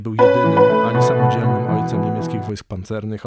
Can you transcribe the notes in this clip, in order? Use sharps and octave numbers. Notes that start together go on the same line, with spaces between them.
C#4 B4
E3
B4
A3
B2
B2
B2
E3
E3
E3